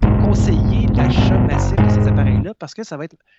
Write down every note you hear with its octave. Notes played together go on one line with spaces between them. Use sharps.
F#1 B1 G#2
C#2 B2
D1 A1 G2 B2
F#1
E1 G#2 G#3